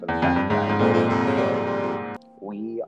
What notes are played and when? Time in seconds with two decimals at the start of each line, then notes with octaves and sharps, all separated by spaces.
0.08 E2
0.22 F2
0.36 G2
0.50 G#2 C#3
0.65 F2 G#2
0.79 F2 A#2
0.94 F2
1.08 F2 C3
1.23 C#3
1.38 G3
1.53 F2
1.67 G3
1.82 F2